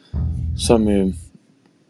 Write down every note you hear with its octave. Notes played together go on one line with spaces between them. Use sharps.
D#1 B1 E2